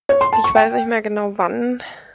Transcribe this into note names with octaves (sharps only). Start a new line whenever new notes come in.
C#5
C6
A5
C#6
G5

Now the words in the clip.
Ich weiß nicht mehr genau wann.